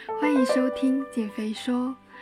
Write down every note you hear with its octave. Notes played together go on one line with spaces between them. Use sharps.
A4
B4
C5
B4 D5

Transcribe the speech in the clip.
欢迎收听减肥说。